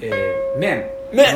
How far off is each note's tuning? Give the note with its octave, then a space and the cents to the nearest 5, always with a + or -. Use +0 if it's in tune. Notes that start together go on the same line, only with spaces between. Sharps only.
C#5 -40